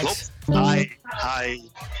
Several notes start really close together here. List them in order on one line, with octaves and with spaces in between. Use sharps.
D3 D4 G3